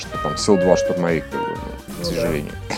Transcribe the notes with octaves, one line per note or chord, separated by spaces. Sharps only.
D#5
C#5
A#4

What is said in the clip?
что там Сил 2 штурмовик. Как бы, ну, к сожалению.